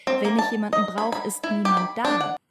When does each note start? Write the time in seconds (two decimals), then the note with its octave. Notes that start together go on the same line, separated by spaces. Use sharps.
0.07 C4
0.25 A#3
0.39 A5
0.73 D#5
0.98 B5
1.12 B5
1.43 E4
1.65 G4
1.77 B5
2.05 D4
2.21 F#5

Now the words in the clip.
Wenn ich jemanden brauche, ist niemand da.